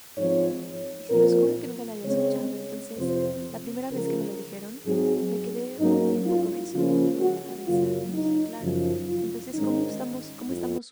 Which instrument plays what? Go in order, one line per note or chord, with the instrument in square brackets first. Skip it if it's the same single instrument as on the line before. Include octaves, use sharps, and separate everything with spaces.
[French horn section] G#2 F3 C4 C#5
A#2 F3 C4 A#4
C#3 G#3 C4 C#5
F2 C3 F3 C4 C5
C#3 F3 G#3 A#4
G#2 F#3 C4 G#4
G#2 F#3 A#3 C#4 D#4
F4
C#3 F3 A#3 C#4 F4
F#4
F#2 C#3 F#3 A#3 F4
D#4
F#2 C#3 F3
F4
G#2 D#3 G#3 C#4 D#4
F2